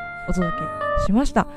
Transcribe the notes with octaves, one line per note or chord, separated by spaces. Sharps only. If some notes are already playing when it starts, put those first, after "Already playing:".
Already playing: F5
D#5
D5